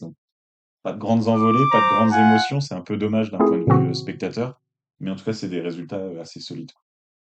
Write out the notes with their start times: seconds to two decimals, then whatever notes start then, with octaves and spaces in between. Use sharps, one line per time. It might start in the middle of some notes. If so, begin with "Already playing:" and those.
1.35 D6
1.71 C5 A#5
2.12 F4 F#5 G#5
3.39 A3 C4 E4 F4 G#4
3.67 A#2 C#3 E3 C4 F#4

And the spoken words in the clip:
Donc pas de grandes envolées, pas de grandes émotions. C'est un peu dommage d'un point de vue spectateur. Mais en tout cas, c'est des résultats assez solides.